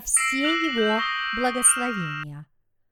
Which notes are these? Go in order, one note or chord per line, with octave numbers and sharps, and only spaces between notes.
E6 A#6 C7 D7 E7
D6 F#6 A#6 F#7
G6 E7
C#6 D#6 A#6 G7
F6 E7 F7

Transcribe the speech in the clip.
все Его благословения.